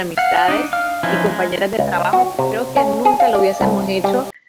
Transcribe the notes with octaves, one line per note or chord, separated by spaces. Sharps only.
F5 F#5
D4 D#4
F5 F6
E3 F3 C#4 D#4 E4
G#3
C#2
F#4
C3
C#4
G#4
F5
D5
C2
G3